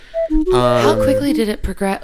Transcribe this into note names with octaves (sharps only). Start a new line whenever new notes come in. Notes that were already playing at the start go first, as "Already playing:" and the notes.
E5
D#4
F#4
D#5
G#4
C5
D#4